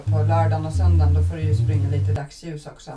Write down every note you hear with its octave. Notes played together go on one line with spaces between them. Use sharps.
G#2
F2
G2
G#2
A#2
G#2
G2